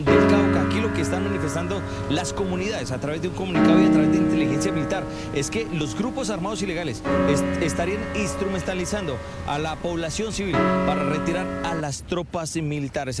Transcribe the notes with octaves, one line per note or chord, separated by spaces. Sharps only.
F#2 C#3 G#3 C#4 E4
D#3 F#3 A3
E2 C#3 F#3 C#4
C#3 F#3 C#4 E4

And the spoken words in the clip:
del Cauca. Aquí lo que están manifestando las comunidades a través de un comunicado y a través de inteligencia militar es que los grupos armados ilegales estarían instrumentalizando a la población civil para retirar a las tropas militares.